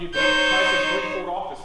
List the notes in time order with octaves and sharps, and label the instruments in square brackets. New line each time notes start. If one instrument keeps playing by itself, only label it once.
[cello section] D#4 C5 C#5 [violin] G6